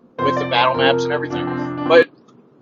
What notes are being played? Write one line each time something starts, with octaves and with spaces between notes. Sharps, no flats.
F2 C3 F3 C5
D5
C5
F2 C3 F3 A#4
F2 C3 F3 D4
C4
D4
D4
C3 F3 C4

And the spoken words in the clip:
with the battle maps and everything. But